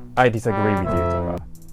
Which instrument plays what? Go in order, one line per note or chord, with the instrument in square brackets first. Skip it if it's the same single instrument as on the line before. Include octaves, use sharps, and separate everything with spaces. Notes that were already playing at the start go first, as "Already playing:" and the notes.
[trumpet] G3
[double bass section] F2 [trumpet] E5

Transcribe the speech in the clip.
I disagree with you とか